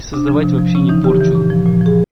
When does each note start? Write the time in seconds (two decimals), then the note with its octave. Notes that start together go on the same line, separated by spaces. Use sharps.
0.13 C3 D4
0.28 F3
0.43 C3
0.58 F3
0.75 C#3 C#4
0.89 E3 D#4
1.04 C#3 G4
1.21 E3
1.35 A#2
1.50 F3
1.65 A#2
1.81 F3 G#4